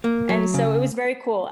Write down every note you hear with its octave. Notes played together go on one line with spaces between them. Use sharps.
A#3
F#3
C#3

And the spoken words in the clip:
and so it was very cool.